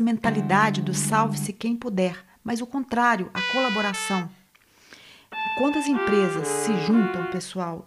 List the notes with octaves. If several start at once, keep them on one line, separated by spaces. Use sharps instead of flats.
D3 G3 G#3 E4 F#4 C5
B4
A4
A5
F4 G4
D3 G#4
F4 F#4